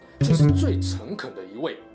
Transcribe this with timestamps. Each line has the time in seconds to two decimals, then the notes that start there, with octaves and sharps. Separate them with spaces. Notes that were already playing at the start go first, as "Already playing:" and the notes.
0.21 C#3
0.30 E3
0.39 D3
0.49 F#2